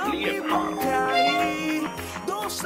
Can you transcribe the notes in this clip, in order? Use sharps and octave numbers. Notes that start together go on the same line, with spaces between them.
D#4
C#5
D#4
G#4
G5
G#4
C#5 F5
C#6
C#5
D#4